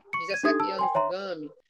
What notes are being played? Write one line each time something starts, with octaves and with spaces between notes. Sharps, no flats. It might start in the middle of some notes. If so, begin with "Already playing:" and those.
C#6 C#7
G#6 D#7
D4 D#4 G4 A4 D#6 G#6
A5 E6
G5 G#5 C6
C#5 E5 A#5 C6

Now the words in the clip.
17 anos do GAMI,